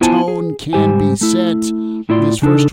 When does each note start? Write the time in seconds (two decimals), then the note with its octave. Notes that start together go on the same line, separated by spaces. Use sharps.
0.01 B3 E4 F4 C5 G#5 A5
0.28 G#4
0.73 G#2 G3 G4 C5 G#5
1.21 A3 E4
2.09 A2 E4 F4 D5 C6
2.42 C#3 D4 D#4 A4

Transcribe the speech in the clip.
tone can be set? this first